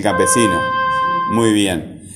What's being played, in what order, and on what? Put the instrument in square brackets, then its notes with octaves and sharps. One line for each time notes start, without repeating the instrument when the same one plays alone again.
[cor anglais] C5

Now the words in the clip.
campesino. Muy bien.